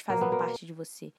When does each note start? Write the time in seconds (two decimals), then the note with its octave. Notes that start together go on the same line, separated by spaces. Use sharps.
0.10 B2 F#3 A#3
0.21 B3
0.32 A#3